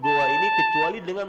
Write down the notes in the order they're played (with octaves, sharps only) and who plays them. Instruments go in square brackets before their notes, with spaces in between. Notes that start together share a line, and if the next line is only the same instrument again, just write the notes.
[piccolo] A5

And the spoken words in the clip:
goa ini kecuali dengan